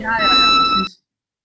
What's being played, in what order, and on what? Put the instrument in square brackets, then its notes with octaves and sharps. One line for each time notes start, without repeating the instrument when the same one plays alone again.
[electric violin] E6